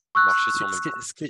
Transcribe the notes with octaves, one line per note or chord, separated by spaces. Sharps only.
C#6 E6 F#6